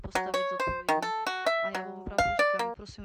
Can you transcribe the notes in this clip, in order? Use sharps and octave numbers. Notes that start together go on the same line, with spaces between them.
F#3
C#5
C5
D#3
A4
F#4
E5
F#3
F5
D5
A#3